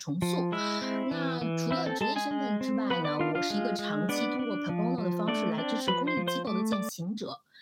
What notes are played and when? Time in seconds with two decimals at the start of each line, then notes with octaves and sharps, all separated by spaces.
0.22 F3
0.52 G#3 E4 E5
0.81 C4
1.11 E3
1.41 E3
1.71 C4 E4 E5
1.86 A4 A5
2.01 G#3 A4 A5
2.16 G#4 G#5
2.31 G#3
2.61 C4
2.90 B3 B4 B5
3.04 D5 D6
3.19 D4 F4 F5
3.35 F4 F5
3.50 G#3
3.79 G#3
4.09 B3 D4 D5
4.39 D4
4.69 F3
4.98 F3
5.28 A3 D4 D5
5.57 C4 D4 D5
5.88 F3 B4 B5
6.07 C5 C6
6.17 F3
6.27 C5 C6
6.47 A3 D6
6.72 D5 D6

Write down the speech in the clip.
重塑。那除了职业身份之外呢，我是一个长期通过 pro bono 的方式来支持公益机构的践行者。